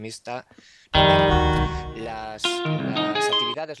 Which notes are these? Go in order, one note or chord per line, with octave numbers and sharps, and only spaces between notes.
F2 D#3 G3
D2 D3 F#4
B1 G3
F4
D#3
C2
D#4
G#4
C6